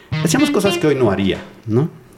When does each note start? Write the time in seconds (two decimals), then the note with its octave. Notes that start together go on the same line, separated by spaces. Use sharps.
0.13 D#3
0.39 D4
0.66 F4